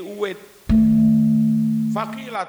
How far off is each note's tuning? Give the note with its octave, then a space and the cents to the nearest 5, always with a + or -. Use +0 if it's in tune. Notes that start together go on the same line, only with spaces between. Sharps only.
D#3 +0 A3 +15